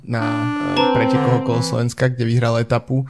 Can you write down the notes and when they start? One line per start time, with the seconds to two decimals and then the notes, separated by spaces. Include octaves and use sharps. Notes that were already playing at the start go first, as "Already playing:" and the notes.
0.20 D4
0.77 C4 B4 A5 A#5
1.14 D3
1.48 E3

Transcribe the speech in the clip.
na uh, pretekoch okolo Slovenska, kde vyhral etapu.